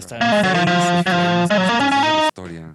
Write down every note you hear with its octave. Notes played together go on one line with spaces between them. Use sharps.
A#3
G#3
F#3
F3
F3
F#3
F3
G#3
F#3
A#3
C#4
C#4
D#4